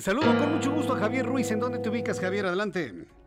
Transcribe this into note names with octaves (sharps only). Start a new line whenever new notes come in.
G#2 E3 A#3 B3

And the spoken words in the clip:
Saludo con mucho gusto a Javier Ruiz. ¿En dónde te ubicas, Javier? Adelante.